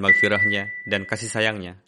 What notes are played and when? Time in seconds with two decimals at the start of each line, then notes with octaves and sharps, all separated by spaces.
0.08 B6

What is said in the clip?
maghfirahnya dan kasih sayangnya